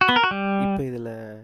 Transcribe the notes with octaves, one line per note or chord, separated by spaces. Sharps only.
F#4
B3
A#4
F#4
G3